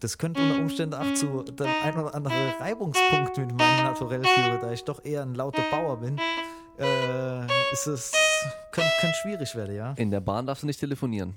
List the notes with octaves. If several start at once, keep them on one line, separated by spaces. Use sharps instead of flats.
C#4
C#4
D#4
E4
F#4
D#4
F#4
D#4
E4
B4
C#5
D#5
E5